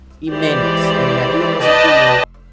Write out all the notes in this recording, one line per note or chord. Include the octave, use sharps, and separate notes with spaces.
E3 G#3 G4 C5 D5
B4 D5 D#5 G5 A5